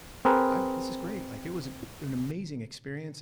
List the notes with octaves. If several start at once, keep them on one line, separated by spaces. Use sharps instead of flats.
C4 G#4 A#4 B4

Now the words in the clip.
I, this is great. Like it was a, an amazing experience.